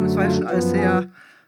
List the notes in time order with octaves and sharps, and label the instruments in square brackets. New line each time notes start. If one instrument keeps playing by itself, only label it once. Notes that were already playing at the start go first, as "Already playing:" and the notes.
Already playing: [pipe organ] F#2 D3 F#3 A3
F4
F#2 F3 B3 F#4
G#4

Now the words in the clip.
Und es war ja schon alles sehr